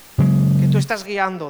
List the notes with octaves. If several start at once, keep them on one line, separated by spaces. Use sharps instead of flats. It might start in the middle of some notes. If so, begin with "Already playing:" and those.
C#3 F#3 G#3 A#3